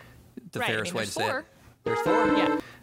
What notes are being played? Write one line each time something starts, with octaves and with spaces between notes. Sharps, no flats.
G#4 A#4
D#4 A4 B4 C5
D4 D#4